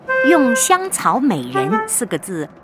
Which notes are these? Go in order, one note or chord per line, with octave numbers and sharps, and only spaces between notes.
C5
G4
A4